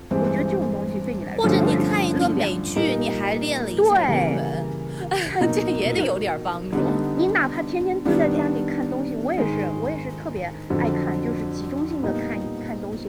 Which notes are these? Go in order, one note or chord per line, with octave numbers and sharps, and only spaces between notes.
G2 E3 G#3 C4
G2 D3 F3 A3 C#4
A#2 G3 A#3 D#4
C#3 E3 G3 A#3
B2 F#3 A#3 D#4
D3 G3 B3 D#4
D#3 G3 B3 D4
G#2 D#3 G#3
F2 D3 F#3
A#2 G3 B3 D#4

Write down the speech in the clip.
我觉得这种东西对你来说或者你看一个美剧，你还练了一下对英文，这也得有点帮助。你哪怕天天蹲在家里看东西，我也是，我也是特别爱看，就是集中性的看看东西。